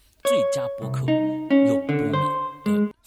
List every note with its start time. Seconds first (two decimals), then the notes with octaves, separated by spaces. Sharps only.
0.25 C#5
0.82 C2
1.08 D#4
1.50 C#4
1.89 D3
2.13 C5
2.66 G#3